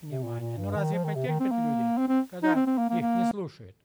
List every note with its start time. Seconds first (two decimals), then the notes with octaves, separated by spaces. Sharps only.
0.11 C3
0.23 A#2
0.40 A#2
0.58 G2
0.76 D#3
0.94 F3
1.04 D#3
1.15 C3
1.28 D#3
1.40 C4
1.51 A#3
1.98 C4
2.08 C4
2.43 D#4
2.55 C4
2.66 C4
2.78 A#3
2.89 A#3
3.01 A#3